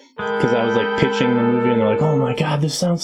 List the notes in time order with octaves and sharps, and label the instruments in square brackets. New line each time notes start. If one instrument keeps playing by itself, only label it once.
[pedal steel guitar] G#3 [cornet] A4 [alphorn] A#4 [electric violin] G5 B5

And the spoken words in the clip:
because I was like pitching the movie, and they're like, "Oh my god, this sounds